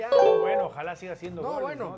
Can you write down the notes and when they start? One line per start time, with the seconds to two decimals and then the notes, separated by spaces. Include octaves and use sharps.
0.12 C#5
0.15 B4
0.19 G5
0.22 G4
0.26 A4